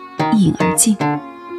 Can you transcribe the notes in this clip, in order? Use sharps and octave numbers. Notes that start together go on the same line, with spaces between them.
D#3
D#3
D3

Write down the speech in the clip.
一饮而尽。